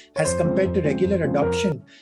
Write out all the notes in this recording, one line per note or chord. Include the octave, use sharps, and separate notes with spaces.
C#5
F2 C5
C#3 F3 G#3 C4
F2
C#3 F3 G#3 C4
F2
C#3 F3 G#3 C4
F2 A#4